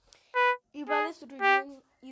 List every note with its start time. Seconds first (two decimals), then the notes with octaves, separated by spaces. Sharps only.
0.35 B4
0.88 G#4
1.42 G4